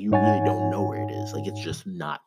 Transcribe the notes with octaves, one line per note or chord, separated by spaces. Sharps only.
G#2 D#4 C#5 F#5 G#5 A6